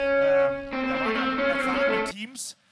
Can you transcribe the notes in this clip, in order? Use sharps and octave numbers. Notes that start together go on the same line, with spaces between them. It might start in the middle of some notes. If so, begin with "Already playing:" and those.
Already playing: C#4
C4
C4
C4
A3
C4
C#4
C#4
C4
C#4
A3